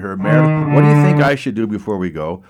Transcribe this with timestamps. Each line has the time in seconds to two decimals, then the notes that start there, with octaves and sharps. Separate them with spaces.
0.23 D#3
0.66 D3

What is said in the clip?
her, Meredith, what do you think I should do before we go?